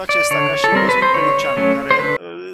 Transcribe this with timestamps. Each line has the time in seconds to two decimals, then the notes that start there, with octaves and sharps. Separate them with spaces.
0.09 D5
0.31 D3 C#5
0.64 A4
0.72 G3 C4 A#4
0.89 B4
1.02 C5
1.14 D3 C#5
1.57 F#3 A3 C#4
1.91 C5
1.99 D3 B4